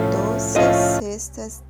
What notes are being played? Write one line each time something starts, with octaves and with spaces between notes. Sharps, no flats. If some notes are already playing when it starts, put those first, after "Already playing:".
Already playing: A2 F3 A3 C#4 F4 E5
A2 F3 A3 C#4 F4 D#5 F5